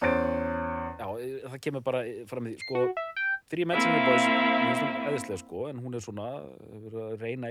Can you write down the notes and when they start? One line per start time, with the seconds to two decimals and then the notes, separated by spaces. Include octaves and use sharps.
0.01 E2 C#4 C5 A6 D7
2.62 C7
2.75 F#4
2.97 E5
3.16 G5
3.71 A#3 C4 E4 E5 F5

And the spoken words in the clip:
já, það kemur bara fram í því, sko Three Imaginary Boys, mér finnst hún æðislega sko, en hún er svona, eh, að reyna